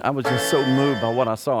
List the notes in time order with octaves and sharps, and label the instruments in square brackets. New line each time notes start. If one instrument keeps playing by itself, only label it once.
[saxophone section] E3 [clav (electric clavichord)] C#4 [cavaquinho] A4 C5 F5 [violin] G6 A6